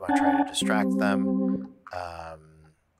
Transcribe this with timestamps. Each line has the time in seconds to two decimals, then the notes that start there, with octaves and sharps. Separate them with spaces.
0.09 C#4 D4 F#5 G#5 A5
0.62 G3 C4